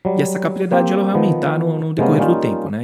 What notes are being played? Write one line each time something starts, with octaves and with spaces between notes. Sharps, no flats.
F#3 G3
A#3 C4 G4
D#3 F3 B3
C3 G#3 A#3 B3 C#4
G3 A#3 C#4 D#4 F4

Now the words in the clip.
E essa capilaridade ela vai aumentar no, no decorrer do tempo. Né?